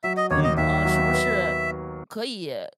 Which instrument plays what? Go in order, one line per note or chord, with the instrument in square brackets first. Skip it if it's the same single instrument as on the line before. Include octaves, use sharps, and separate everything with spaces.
[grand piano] F#3 [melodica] E5
[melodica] D#5
[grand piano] D#2 [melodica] C#5
[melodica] D#5
[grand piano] D#2 [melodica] E5
[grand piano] F#3
B3